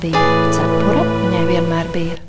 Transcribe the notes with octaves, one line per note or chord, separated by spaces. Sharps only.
A2 E3 A3 G#4 B4 D5